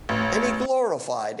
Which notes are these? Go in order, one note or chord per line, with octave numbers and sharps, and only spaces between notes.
A1